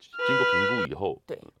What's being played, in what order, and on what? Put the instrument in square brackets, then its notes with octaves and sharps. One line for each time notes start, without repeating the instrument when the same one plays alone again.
[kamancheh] B4 F6